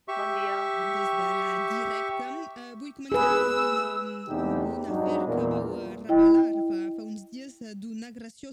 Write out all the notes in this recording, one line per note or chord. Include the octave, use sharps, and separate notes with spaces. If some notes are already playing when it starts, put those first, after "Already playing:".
G4 E5 C#6
G#4 B4 E6
E2 C3 A3 D#4 G4
G2 F#3 G#3 D4 D#4
A#1 E2 A#2
E4 D#5 G5